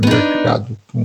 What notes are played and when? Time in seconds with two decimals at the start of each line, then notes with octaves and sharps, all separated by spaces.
0.03 B3
0.07 D#4
0.11 D4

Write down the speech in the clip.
mercado com